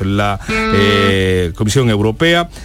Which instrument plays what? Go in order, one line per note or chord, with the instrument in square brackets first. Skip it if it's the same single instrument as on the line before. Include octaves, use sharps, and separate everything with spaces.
[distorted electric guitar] A3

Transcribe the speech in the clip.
La eh, Comisión Europea